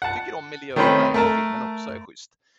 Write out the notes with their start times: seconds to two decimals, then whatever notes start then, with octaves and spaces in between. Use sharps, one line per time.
0.02 F#5 A5
0.76 D#3 A3 C4 C#4 B4
1.14 A3 A#4 A5